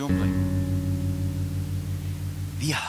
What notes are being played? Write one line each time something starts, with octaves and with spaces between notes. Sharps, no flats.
G1 F#2